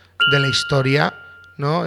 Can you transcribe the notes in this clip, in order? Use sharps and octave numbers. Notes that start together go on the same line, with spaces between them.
F6 F7 F#7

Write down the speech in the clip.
de la historia, ¿no?